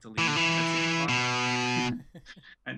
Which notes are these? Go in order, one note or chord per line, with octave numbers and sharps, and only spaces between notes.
E3
D3
E3
B2